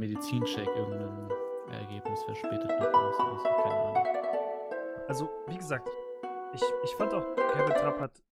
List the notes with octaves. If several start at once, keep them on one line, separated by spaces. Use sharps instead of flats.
D4
B4
F#4 B4
B4
E4
G4 B4
F#4
A4
E4
E5
G4 B4
B5
F#4 B5
E5
A4
E5
F#4 F#5
E5
D5
E5
A4 D5
E4 C5
A4
F#4
B4
F#4
B4
E4 C5
G4 B4 C5
B4
C5
E5
D4 D5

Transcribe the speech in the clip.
Medizincheck irgendein Ergebnis verspätet noch raus oder so, keine Ahnung. Also, wie gesagt, ich, ich fand auch, Kevin Trapp hat,